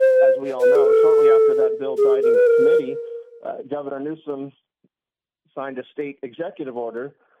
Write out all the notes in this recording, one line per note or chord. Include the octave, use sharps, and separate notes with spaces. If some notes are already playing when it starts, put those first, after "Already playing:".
Already playing: C5
B4
G#4
A4
G#4
A#4
B4
A#4